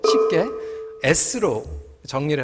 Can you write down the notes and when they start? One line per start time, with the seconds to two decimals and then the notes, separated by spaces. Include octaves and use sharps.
0.04 A4 D6